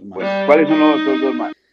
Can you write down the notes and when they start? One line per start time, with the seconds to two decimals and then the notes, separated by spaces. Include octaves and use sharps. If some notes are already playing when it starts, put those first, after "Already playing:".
0.20 G3
0.68 D#4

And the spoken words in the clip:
Bueno, ¿cuáles son los otros dos más?